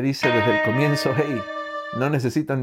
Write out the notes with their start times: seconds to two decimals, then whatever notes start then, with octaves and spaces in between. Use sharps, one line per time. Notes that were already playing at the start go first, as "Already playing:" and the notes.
0.23 D#4 A#5
0.75 D5